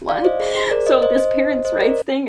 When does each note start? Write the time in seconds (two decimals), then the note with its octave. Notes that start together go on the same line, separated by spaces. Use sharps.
0.09 D5 F5
0.24 C5 D#5
0.40 G#4 C5
0.55 G#4 C5
0.71 A#4 D5
0.87 C5 D#5
1.02 C5 D#5
1.18 C5 D#5
1.65 C5 D#5
1.80 A#4 D5